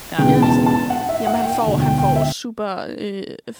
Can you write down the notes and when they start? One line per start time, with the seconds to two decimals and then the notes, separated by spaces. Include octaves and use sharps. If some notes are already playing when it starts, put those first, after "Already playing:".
0.18 E1 E2 C#3 E3 B3 G5
0.42 A5
0.66 A5
0.90 F#5
1.09 E5
1.26 F#5
1.44 G5
1.62 E1 D2 D3
1.80 G5
1.98 G5
2.16 E5